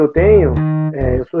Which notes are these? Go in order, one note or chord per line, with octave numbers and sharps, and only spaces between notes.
D#2
D#3
E1